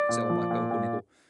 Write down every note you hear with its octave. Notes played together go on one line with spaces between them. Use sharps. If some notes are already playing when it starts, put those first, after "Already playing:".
Already playing: D5
A#2
F3
A#2
A#2